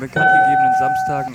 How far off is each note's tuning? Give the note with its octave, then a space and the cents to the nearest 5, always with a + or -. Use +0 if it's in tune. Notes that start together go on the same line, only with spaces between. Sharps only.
F#5 +40